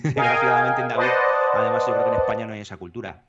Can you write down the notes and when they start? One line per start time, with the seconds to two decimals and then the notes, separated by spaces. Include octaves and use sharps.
0.16 G#4 A#4 D#5 F5 G5 G#5
0.95 B4 C5 D5 D#5 F#5 A5